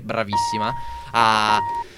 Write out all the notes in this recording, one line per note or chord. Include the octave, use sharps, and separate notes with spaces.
A#5
A5
C6
A#5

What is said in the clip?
bravissima a